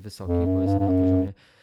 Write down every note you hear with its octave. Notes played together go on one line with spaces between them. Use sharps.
F2
F#2
G2
G2
F#2